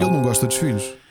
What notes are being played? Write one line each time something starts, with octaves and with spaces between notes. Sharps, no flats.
C3 G#5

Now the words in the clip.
Ele não gosta dos filhos.